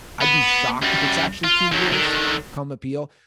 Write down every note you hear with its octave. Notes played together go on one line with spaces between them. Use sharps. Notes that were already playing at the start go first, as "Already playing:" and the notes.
B3
F#2 G3
F4
D#2 F#3
D3 D#3